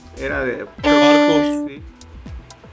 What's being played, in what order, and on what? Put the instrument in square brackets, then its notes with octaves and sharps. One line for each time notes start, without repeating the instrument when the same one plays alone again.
[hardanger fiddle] D4